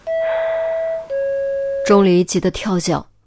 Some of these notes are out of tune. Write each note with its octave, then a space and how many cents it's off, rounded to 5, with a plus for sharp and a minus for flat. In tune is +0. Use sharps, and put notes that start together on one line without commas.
E5 -15
C#5 -15